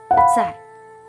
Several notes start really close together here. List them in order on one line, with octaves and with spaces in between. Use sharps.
F#5 F5 B5